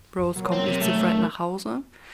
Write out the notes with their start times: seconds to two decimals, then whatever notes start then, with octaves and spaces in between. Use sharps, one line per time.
0.35 B2 F#3 A#3
0.53 C4
0.67 C3
0.81 A#1 D#2 A3